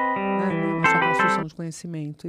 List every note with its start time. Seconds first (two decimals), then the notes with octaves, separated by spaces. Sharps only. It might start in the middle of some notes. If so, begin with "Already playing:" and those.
Already playing: C4 B4 D#5
0.16 G3
0.50 E3
0.84 C4 A4 C5
1.01 G4 B4
1.19 G3 A4 C5